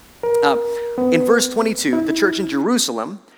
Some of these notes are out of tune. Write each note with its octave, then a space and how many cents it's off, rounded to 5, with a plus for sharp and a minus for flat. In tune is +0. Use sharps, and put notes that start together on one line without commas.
A#4 +25
B3 +25
E4 -30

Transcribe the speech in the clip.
Uh, in verse 22, the church in Jerusalem,